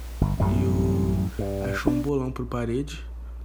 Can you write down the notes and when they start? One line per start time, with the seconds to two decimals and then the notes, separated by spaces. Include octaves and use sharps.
0.21 G1
0.40 A1 F#2 A2 G3
1.39 G2
1.87 D4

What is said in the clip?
e o achou um bolão pro parede,